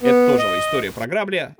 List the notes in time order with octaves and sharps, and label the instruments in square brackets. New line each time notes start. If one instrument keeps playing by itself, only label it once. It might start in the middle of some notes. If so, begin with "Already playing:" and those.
[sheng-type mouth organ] B3
D#5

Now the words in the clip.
Это тоже история про грабли.